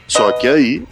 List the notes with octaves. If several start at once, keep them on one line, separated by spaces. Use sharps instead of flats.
B2 B4 D#5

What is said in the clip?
Só que aí.